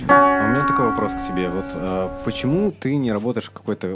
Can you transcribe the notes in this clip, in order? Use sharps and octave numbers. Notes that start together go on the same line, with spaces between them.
C#4 F#4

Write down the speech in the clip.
А у меня такой вопрос к тебе. Вот э, почему ты не работаешь в какой-то...